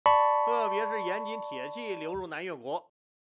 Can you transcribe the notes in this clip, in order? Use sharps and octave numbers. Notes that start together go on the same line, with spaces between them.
D5 A5 B5 C#6